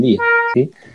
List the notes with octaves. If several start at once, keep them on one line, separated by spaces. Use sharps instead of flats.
A#4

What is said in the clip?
día, ¿sí?